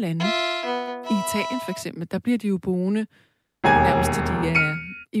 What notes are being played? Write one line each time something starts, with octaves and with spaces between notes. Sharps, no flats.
F4 E5
B3
E5 B5
E1 D#2 G#5 G#6
F6 C#7 D#7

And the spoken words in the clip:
lande. I Italien for eksempel, der bliver de jo boende nærmest til de er i